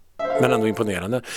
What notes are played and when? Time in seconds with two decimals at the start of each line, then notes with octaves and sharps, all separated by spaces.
0.19 E5
0.25 C5
0.30 F5
0.35 A4